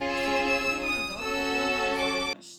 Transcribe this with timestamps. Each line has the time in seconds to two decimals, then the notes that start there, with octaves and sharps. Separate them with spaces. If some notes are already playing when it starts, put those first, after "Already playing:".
Already playing: C#4 F4 G#4
0.09 E6
0.47 E6
0.83 D#6
1.21 C#4 F#4 A4 E6
1.97 D6